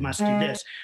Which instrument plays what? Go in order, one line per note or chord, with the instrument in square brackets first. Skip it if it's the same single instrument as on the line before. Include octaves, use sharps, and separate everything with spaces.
[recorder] G#3